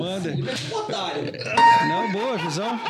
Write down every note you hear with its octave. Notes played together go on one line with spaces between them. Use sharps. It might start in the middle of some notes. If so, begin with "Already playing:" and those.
A#5